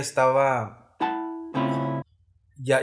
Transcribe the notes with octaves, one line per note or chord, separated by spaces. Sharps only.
E4 F#5 A5
A2 C#3 C4 C#4 E4 F4